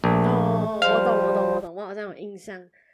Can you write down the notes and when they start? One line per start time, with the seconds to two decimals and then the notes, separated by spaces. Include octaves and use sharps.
0.04 A#1 A3
0.82 F3 G3 C5 F5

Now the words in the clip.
哦哦，我懂我懂我懂，我好像有印象，